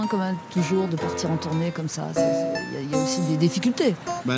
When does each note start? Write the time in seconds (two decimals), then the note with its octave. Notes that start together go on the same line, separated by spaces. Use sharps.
0.03 A#5
0.56 F#2 F3 D#4 F4
0.97 F2 F3 D#4 A4 B4
1.52 C4
2.16 E3 C#4
2.55 A5
2.93 C4
4.07 F4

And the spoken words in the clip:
hein, quand même, toujours de partir en tournée comme ça. Il y, a- il y a aussi des difficultés. Bah,